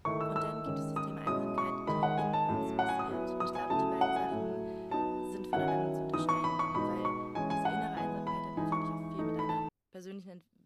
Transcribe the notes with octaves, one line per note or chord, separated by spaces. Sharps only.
D#3 A3 E4 C#6
E6
E6
D#3 G#3 C#4
D#6
B2 G#3 C#4 E4 D#6
C#6
D#3 G#3 D#4 B5
F#5
G#5
A5
A2 F#3 C#4
F#5
G#5
D#6
F#3 B3 E4
D#6
G#5
C#3 F#3 A3 E4 A5
F#5
G#5
A2 F#3 A3 E4
F#3 B3 D#4 A5
D#3 F#3 C#4 E4 F#5
G#5
E3 B3 D#4 D#6
C#6
B5
C#6
B2 G#3 B3 D#4 B5
C#6
E3 G#3 C#4 G#5
G#5
F#5
E3 G#3 B3 G#5
B5
E3 G#3 D#4 G#5
C#6
E3 A3 D#4
B5
A5